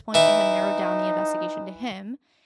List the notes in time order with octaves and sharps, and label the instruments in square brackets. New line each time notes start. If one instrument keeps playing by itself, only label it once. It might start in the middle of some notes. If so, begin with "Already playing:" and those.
[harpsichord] E3 E4 [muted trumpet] D#4